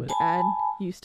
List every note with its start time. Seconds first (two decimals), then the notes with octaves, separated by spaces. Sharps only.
0.09 G#5 A5 B5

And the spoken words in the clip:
What? dad used